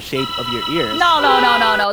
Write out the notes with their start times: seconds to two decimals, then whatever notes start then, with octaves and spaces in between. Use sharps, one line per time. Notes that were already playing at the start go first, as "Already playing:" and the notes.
0.15 B5 E6
1.19 G4 G#4 B4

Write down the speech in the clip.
shape of your ears. No, no, no, no, no.